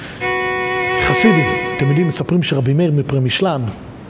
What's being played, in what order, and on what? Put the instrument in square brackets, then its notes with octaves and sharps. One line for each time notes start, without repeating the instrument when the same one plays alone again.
[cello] F#4 B4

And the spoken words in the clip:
חסידים, אתם יודעים, מספרים שרבי מאיר מפרמישלן